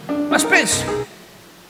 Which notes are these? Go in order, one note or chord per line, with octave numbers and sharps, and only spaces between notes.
D4
D#4
A#4
B1
G#4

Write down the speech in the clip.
Mas pense.